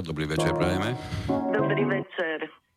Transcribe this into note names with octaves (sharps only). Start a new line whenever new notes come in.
D#3 D#4 F4 A#4 C5 C#5
D4 D#4 F#4
A#3 C#4 D#4 F#4
D3 E4 C5
B3 G#4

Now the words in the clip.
Dobrý večer, prajeme. Dobrý večer.